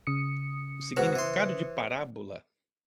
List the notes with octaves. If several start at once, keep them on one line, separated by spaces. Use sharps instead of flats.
C#3 D#6 C#7
G#2 F#4 B4 C5 F#6
E3 C6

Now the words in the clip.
O significado de parábola,